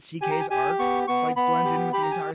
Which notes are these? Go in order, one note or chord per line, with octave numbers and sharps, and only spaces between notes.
G4 G#5
A#5
G#5
G4 G#5
B3 C#6
B3 C#6
B3 B5
G4
G4 B5
A#5
G#5